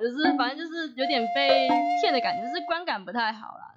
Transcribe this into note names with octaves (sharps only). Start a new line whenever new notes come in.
C#4 D4 F#5
F5
C5 D#5 E5
D4 A#5